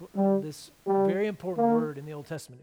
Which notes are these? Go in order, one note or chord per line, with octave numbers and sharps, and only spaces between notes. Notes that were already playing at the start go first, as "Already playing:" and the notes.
G3
G3
A#3